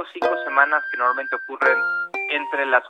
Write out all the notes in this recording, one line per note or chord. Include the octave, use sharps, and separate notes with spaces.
F4 B4 D#5 G6
F3 A#4 F6
G4 D7
A#5